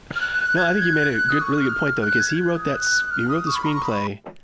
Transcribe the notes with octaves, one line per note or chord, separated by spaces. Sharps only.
F6
F#6
F#6
F#6
G#6
F#6
G#6
F#6
D#6
C#6
F#6
F6
F#6
G#6
F#6
D#6
F#6
F6
D#6
C#6
B5
A#5
C#6
B5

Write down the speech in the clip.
no, I think you made a good, really good point though, because he wrote that. He wrote the screenplay.